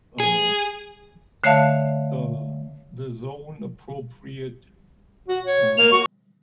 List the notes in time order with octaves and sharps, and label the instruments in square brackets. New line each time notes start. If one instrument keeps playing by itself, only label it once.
[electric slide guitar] G#4
[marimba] D3 A3 C#5 E5 F5 A5
[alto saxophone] F#4
C#5
[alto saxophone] A#3 [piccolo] F7
[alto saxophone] F#4 [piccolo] C#6